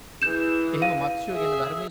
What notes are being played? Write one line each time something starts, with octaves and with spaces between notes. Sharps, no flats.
E3 G#4 G6 E7
F5 D#7
G#4 E5